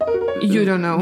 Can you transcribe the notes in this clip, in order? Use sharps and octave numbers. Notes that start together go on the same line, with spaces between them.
D#5
A#4
F#4
A#4
C#5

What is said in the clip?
you don't know.